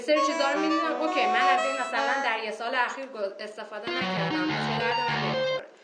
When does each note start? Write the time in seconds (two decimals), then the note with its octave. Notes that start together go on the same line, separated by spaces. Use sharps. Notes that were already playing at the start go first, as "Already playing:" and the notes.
0.16 C#5
0.29 E4
0.55 G3
0.70 D5
0.84 B3
1.07 F#4
1.40 F#4
1.57 E5
1.96 C#4
3.88 F4
4.01 F#3
4.18 E3
4.31 D#4
4.49 D2
4.80 B4
4.92 A#5
5.08 D2
5.34 C5